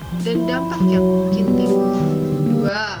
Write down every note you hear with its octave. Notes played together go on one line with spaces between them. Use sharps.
F3
E4
F#3
G3
B3
G4
D#3
D3
A#3